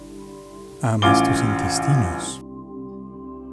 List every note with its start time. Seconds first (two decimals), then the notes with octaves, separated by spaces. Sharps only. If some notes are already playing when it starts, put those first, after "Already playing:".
1.02 A1 C#4 F4 D6 G7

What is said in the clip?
Amas tus intestinos.